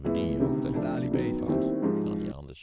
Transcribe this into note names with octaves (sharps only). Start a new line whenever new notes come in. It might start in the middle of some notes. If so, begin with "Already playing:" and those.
A2 E3 G#3 B3 E4
D2 C3 D#3
F3 A3 D4
D#3 F#3 B3
D#2 D#3 G3 C4 E4
G#2 F3 G#3